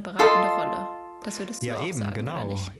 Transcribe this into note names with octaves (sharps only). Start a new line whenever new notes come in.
F4 A4 D#5 C6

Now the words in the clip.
beratende Rolle. Das würdest du ja, auch eben, sagen, genau.